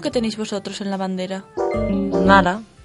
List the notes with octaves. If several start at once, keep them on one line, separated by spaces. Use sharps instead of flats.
F4 G4 A#4 B4 D5 F#5
G1 A3 D5 D#5 C7
G3 C#4
C#4 E4 F4 G4 A#4 D5
G1 F#3 C#4 D5 A#5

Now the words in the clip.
¿qué tenéis vosotros en la bandera? Nada,